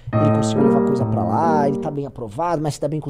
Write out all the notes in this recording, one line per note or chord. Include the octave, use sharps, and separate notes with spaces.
A2 D#5
G3 A#3
A2
G3 A#3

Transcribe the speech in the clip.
Ele conseguiu levar coisa pra lá, ele tá bem aprovado, mas se dá bem com